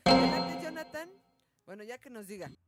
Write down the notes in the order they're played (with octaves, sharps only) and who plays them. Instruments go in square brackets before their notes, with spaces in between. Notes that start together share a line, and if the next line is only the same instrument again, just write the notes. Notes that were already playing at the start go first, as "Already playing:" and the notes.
[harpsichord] F3 C4 A#4